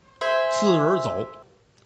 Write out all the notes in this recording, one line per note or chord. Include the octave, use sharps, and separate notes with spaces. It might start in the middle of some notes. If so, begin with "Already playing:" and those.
G#4 C5 E5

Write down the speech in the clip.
四人走，